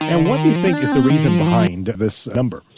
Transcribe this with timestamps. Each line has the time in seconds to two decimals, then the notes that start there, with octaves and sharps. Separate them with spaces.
0.01 D#3
0.13 D3
0.25 D3
0.37 D#3
0.56 F3
0.67 C4
0.73 D4
0.92 C4
1.10 D#3
1.28 F3
1.39 D#3
1.46 F3